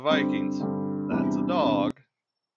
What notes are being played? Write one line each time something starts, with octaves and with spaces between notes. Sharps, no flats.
G2 D3 G3 C4
G2 D3 G3 C4
E2 C3 G3 D4
E2 C3 G3 D4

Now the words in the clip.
Vikings. That's a dog.